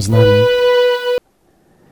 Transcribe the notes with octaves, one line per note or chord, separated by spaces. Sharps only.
B4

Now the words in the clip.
z nami